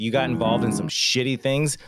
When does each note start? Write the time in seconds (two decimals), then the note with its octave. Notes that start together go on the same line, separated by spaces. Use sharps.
0.15 E2
0.43 C#3 G#3 D#4 F#4
0.71 D#3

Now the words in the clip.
You got involved in some shitty things.